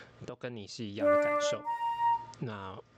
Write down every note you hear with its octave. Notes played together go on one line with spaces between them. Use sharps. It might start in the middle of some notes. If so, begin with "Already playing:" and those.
D4
A#5